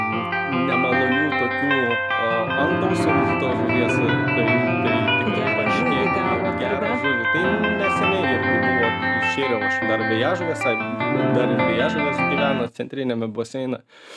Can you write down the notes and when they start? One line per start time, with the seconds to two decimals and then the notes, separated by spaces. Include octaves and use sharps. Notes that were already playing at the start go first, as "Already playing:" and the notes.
Already playing: G2 G4
0.12 F3
0.32 G4
0.53 F3
0.72 G4
0.92 G2 C4
1.12 C5
1.32 C4
1.51 C4
1.71 C5
1.91 C5
2.11 G4
2.30 F3
2.47 F2 C5
2.58 G2
2.70 A2 F3
2.85 A2
2.90 F3
3.00 G2
3.09 G4
3.15 E2
3.29 F2 E4
3.44 G2
3.49 A3
3.59 A2
3.69 B2 E4
3.89 C3 B4
3.96 D3
4.03 C3
4.09 B4
4.28 E4
4.40 A2
4.48 B2 E4
4.63 A2 F3
4.77 G2
4.87 E4
4.92 G2
5.08 B4
5.27 F3
5.47 E4
5.66 F2 G4
5.81 E2 G4
5.96 F2
6.06 F2 G4
6.26 G2 D4
6.45 D4
6.65 D4
6.85 D4
7.04 C5
7.25 C5
7.36 E2
7.44 F2 A3
7.64 C5
7.84 G4
7.96 F2
8.03 G2 A4
8.18 G2
8.24 C4
8.33 G2
8.43 F2 C4
8.63 C4
8.83 A4
9.02 C4
9.22 A4
9.42 C4
9.61 C4
9.82 A2 C4
10.01 C4
10.21 C4
10.41 D4
10.61 G4
10.80 A3
11.00 B2 D4
11.10 D3
11.15 C3 A3
11.30 B2
11.39 C3 A3
11.59 F2 D4
11.79 A3
11.99 D4
12.18 F2 G4
12.38 A3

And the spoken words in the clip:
nemalonių tokių antausių nuo to žuvies, tai, tai tikrai gerą žuvį gavo. Gerą žuvį. Tai neseniai irgi buvo šėriau, aš dar vėjažuvės, dar ir vėjažuvės gyveno centrinėme baseine.